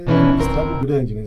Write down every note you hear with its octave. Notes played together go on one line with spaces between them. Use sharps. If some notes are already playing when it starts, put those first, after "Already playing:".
B2 D#3 E3 C#4 D4 E4
F2 C4 A#4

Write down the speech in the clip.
é um estrago grande, né?